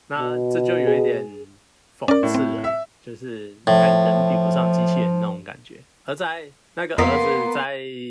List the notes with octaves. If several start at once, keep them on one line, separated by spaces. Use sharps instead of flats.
B2
G#4
C#4 A#4 D5
A2
C4
E5
A2 F3
F2 A#3 B3 D#5 C6 B6